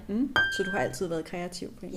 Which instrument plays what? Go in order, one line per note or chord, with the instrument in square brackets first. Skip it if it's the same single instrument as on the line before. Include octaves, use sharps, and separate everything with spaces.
[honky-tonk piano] G6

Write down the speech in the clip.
Mm. Så du har altid været kreativ på en Ja.